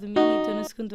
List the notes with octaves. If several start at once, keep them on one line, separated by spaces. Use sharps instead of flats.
D#4 F#4